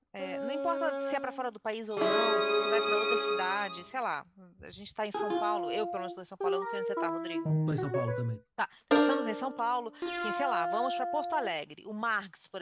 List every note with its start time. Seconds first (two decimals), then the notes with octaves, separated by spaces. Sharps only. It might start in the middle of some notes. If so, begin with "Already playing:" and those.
0.20 C#4
1.97 G3 G#3 C#4 E4 G#4 D#6 D#7
5.14 G#4
5.30 F4
6.40 G4
6.62 A#4
6.97 E4
7.45 D#3
7.78 F#4
7.94 C#5
8.08 B4
8.91 D4 A#4 C5
10.02 F4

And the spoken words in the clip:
É, não importa se é para fora do país ou não, se você vai para outra cidade, sei lá, a gente está em São Paulo, eu pelo menos estou em São Paulo, eu não sei onde você está, Rodrigo. Estou em São Paulo também. Tá, estamos em São Paulo, assim, sei lá, vamos para Porto Alegre, o Marx, por